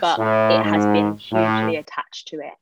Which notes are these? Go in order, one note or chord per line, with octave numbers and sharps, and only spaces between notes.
A2
G#2
A2